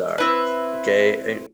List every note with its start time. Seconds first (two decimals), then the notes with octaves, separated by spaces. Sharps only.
0.18 C4 E4 B4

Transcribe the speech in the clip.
are. Okay, and,